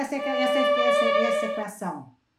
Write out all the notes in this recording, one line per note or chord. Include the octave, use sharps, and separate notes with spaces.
D5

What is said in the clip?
essa, essa, essa, essa equação?